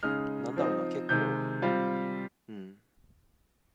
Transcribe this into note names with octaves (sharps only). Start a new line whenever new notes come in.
C#3 G#3 D#4 F6
F3 C4 D#4
C3 D#3 G#3 G6
G3 C4 F4